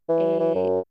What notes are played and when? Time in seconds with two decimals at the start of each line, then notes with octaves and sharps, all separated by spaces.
0.09 E3
0.39 E3
0.55 F#2